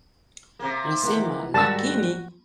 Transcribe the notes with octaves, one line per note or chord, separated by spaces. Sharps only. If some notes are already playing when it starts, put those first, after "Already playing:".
C3 A#3
D#3 E3 B3
G#2 D#3 G3 F#4 A5 E6